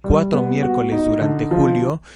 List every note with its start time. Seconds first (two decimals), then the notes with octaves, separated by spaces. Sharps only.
0.04 G3
0.33 B3
0.63 F#4
0.92 D#4
1.21 D3
1.51 F3